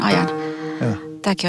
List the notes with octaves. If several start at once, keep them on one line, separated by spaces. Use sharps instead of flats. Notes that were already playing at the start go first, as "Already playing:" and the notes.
D#3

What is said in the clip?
ajan. Joo. Tämäkin